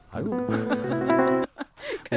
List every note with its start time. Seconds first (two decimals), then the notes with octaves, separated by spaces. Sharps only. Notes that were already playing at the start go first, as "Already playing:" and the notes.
0.15 A2
0.32 B3
0.49 A2
0.67 B3
0.84 C3 F#4
0.93 E4
1.01 C4 F#4
1.10 E4
1.19 C4 F#4